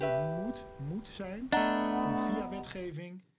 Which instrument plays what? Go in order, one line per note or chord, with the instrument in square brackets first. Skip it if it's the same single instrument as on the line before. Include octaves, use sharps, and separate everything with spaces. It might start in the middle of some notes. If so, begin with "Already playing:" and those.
[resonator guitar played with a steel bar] G4 B4 E5
[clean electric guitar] A3 D4 [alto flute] B3 [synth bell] D#5 F#5 A#5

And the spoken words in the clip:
Er moet, moet zijn om via wetgeving